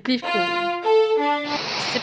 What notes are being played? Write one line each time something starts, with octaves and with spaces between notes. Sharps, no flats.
F4
A4
D4